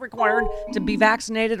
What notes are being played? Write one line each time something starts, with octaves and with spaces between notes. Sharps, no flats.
G#4 A4 F#5 G5 A#5 C6
D#5
A3 B3 C4 D4